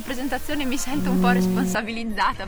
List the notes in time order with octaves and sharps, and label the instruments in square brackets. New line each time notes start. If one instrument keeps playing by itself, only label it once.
[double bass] A#2 F#3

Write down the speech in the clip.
presentazione mi sento un po' responsabilizzata,